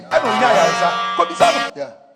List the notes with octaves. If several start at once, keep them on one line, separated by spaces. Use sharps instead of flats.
B2
B2
C#3
F#3 A#3
A#3 C#4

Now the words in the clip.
ɛna onya ayaresa kɔbisa no Yeah.